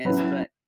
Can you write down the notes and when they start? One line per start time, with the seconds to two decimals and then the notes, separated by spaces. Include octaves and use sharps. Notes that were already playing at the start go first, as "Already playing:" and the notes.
0.05 F#3 C#4 E4 B4